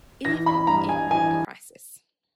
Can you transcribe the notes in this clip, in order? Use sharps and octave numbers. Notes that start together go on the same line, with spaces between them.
E3 A#6
B5
G2 A#5
G#5
E3 G#5